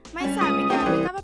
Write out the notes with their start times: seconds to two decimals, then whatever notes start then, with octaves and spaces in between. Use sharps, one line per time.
0.20 G3 C#4
0.41 C#2 D#6
0.70 F1 C4 C#4 G4
0.86 C2 E3